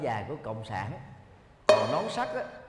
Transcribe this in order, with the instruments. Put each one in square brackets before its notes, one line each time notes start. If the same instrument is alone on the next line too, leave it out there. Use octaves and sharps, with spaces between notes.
[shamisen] D#5